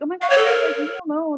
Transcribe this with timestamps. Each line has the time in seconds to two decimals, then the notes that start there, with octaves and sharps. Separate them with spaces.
0.22 F5
0.30 C#5
0.38 A4
0.46 A#4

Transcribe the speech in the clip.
oh my God, like leave me alone.